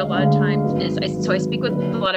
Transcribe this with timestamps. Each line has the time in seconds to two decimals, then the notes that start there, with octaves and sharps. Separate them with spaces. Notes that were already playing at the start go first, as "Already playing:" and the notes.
Already playing: D2 D3 G#3 D#5 F5
0.12 D2 D3 G#3 F5
0.64 G#1 G#2 F#3 B4
1.17 G#1 G#2 F#3 B4
1.68 F#2 D3 F#3 A#3 B4